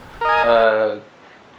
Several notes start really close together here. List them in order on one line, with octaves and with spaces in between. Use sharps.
A#4 D#5 G#5